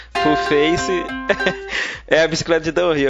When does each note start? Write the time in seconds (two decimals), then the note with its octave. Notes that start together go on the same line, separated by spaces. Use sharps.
0.15 F4 G4 F5
0.46 G4
0.78 C4
1.09 C4
1.40 G4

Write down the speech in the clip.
full face, é a bicicleta de downhill.